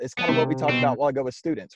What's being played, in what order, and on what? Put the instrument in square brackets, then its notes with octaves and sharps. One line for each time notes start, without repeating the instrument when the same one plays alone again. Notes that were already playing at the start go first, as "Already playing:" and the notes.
[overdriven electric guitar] B3
[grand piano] C3 [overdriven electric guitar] A3
[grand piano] B2 [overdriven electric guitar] C4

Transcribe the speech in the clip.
It's kind of what we talked about a while ago with students.